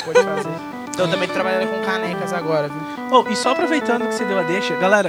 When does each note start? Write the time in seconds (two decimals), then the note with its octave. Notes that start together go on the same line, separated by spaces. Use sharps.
0.16 G3 G4
0.45 E3 E4
0.59 D4
0.73 B3
0.87 D4
1.01 E3 E4
1.15 D4 D5
1.29 D4 D5
1.43 A3 A4
2.02 E4
2.13 G3 G4
2.41 D4
2.70 D4
2.97 B3
3.26 B3 B4
3.44 E4 E5
3.63 B3 B4
3.81 A3 A4
4.00 A3 A4
4.19 B3 B4